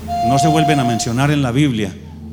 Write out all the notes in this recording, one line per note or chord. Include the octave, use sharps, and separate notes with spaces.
F5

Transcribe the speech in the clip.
no se vuelven a mencionar en la Biblia.